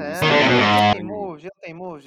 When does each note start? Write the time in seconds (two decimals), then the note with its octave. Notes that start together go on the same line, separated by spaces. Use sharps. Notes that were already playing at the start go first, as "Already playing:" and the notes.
0.22 D#3
0.31 D3
0.40 C3
0.48 B2
0.57 G#2